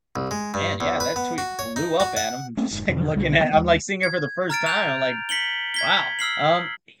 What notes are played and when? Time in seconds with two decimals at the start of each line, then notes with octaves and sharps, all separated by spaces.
0.16 C2
0.31 G#3
0.54 G2
0.80 E2
1.00 B4
1.16 B3
1.38 F#4
1.59 C#5
1.76 D#4
2.00 F#4
2.17 F#5
2.57 A3 A#3 C4 C#4
2.71 F1 G#2
2.88 F2 C3 D#3
3.16 C2 B2 D3
3.39 F#3 B3
3.53 D#2 G#3
4.03 G#6
4.50 A#5 F6 A6 D7
4.66 G6 F7
5.29 B6 C#7 F#7 G7
5.74 G#6 B6 G7
6.19 E6 F6 C7 F#7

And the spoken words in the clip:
Man, yeah, that tweet blew up at him. Just like looking at, I'm like seeing it for the first time. I'm like, wow. Um,